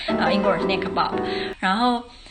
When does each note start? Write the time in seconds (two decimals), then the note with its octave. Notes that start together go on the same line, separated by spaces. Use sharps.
0.08 D#2 D#3 F#3 A3 D#4 E5
0.26 C5
0.44 B4
0.60 F#2 F#3 C4 E4 G4
1.11 B1 A2 G3 B3 D#4 F#4
1.29 G4